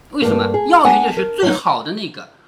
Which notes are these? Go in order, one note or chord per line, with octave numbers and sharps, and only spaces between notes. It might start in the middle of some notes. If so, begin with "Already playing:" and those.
G2 A3 A#3
G#4
B3 D4 F#5 G#5
A#4
F#3 A#3 D#4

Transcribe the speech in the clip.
为什么？要学就学最好的那个。